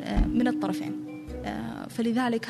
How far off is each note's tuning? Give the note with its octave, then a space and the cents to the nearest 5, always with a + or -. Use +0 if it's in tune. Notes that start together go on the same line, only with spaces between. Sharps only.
D#4 -45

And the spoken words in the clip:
آه، من الطرفين. فلذلك